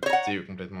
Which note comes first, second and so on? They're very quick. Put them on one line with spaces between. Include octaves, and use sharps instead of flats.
C5 C#5 A#5 F#5